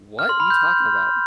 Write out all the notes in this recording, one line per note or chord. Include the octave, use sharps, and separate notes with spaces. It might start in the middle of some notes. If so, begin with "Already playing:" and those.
F6
C6
B5
G6